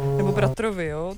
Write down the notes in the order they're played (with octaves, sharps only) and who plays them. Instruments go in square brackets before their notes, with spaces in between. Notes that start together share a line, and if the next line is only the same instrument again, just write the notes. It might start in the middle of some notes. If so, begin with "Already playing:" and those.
Already playing: [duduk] C#3
C3